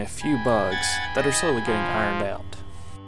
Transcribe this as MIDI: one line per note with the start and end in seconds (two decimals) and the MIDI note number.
0.22 2.07 79
0.22 2.07 80
0.22 2.07 83
0.71 1.05 78
0.71 1.05 92
0.71 1.05 93
1.16 1.49 75
1.16 1.49 81
1.65 2.21 53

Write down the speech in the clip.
a few bugs that are slowly getting ironed out.